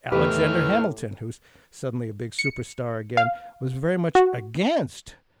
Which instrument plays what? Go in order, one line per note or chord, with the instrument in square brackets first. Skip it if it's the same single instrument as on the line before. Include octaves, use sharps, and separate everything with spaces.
[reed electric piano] E2 B4 [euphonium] A2 [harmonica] D#3 E3 F6 [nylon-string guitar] A3 G4
[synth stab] C#7
F5
F#4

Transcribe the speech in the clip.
Alexander Hamilton, who's suddenly a big superstar again, was very much against